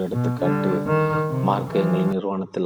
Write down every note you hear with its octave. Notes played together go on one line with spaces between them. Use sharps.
B2
D3 G3
D#3
C3
E3 F3